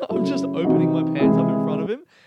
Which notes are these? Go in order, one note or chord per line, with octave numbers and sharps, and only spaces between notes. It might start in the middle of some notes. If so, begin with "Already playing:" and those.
C#3 F#3 A3 E4
C3 E3 C4 D#4 F#4
C3 E3 G#3 C4 E4 G#4